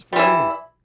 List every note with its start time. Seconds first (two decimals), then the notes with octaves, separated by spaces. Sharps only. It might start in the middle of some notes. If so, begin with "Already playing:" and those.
0.13 G3
0.16 E3
0.19 E4